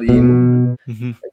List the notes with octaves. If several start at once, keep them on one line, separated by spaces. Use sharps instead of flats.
B2